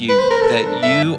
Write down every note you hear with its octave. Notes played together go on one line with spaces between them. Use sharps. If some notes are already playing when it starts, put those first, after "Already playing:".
B4
C5
A#4
A4
E5